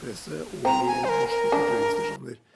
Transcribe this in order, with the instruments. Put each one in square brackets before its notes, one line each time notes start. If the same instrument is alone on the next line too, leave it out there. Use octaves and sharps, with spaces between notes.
[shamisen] C4 [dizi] A#5
[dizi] G#5
C5
A#4
A#4
[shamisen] D4